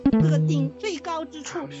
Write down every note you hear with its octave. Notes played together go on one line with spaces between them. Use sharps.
C#4
A3
D#3